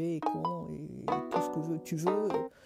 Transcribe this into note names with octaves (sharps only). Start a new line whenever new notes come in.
D#4 G#5
B5
B3 E4 F#4
F#3 B3 D4
G3 A3 D#4
C4 A#4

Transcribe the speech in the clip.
es et con et, tout ce que tu veux